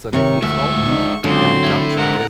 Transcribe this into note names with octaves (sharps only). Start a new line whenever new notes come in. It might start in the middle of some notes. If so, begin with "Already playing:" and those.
F2 C3 D#3 F3 C#5 C#6
D2 G#2 F3 E5
F3 D4 D#4
C#2 D3 F#3 C4 C6
A3 E4
G#2 C3 A#4 F#5